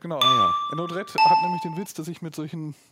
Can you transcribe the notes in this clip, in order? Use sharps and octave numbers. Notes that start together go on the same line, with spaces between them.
D6
A5